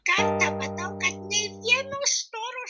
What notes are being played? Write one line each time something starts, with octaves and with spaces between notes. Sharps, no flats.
G2 A#4 D#5 A5